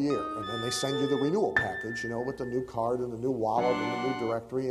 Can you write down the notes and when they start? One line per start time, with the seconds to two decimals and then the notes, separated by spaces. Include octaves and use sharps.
0.10 D#4 D#6
0.44 F#4 A6
0.90 A4
1.57 A6
3.58 F#3 D4 F#5 C6